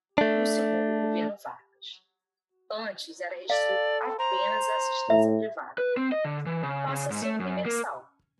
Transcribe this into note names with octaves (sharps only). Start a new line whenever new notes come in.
A3 D4
A4 D5 F5
C5 A#5
A2 E5
B4
C4
D#5
D3
E3
C#3
C#3
G#2
A3
F#2
A#3